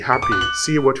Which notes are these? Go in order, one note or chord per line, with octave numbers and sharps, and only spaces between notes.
C#7
D6
F#6
F#7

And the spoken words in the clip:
happy see what